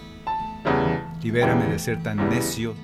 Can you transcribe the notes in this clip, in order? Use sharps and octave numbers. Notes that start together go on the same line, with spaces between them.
A5
E2 C#3 E3 G3
E2 C#3 E3 G3 G5
E2 C#3 E3 G3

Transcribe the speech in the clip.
Libérame de ser tan necio,